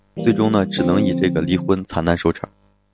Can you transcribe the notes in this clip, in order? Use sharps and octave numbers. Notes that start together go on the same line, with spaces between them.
E3 G3 A#3
D3 F3 C4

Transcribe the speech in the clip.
最终呢，只能以这个离婚惨淡收场。